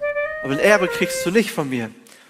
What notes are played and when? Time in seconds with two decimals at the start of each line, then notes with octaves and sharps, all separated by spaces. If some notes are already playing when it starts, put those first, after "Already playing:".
0.01 D5
0.14 D5
0.25 D#5
0.50 D#5
0.63 D5
0.75 C5
0.88 A#4
1.00 C5